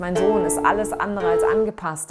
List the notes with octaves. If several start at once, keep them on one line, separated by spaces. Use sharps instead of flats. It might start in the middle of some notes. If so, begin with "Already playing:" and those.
A#2 D4 A4 E5
A#2 A4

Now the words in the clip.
Mein Sohn ist alles andere als angepasst.